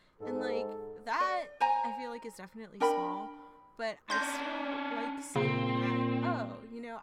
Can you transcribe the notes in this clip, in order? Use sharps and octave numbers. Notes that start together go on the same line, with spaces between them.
G#2 A4
D5
C5 G#5 A#5
D4 A#4 G5 B5
C#4 D4 C6 G6 A#6
A#2 C#3 C4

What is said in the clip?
And like that, I feel like is definitely small, but I still like seeing that, oh, you know,